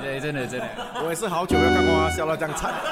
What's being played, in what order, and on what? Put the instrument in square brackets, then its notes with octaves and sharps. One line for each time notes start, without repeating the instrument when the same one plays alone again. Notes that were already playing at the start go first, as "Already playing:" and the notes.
[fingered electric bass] E2 B3 [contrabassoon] G2 [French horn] F#4 [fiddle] F#5